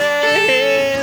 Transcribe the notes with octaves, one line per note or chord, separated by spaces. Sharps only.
A4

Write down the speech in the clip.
é